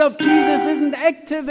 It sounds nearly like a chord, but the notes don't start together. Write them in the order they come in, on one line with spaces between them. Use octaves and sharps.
D#4 G4 E4 G5 F#5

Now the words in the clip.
of Jesus isn't active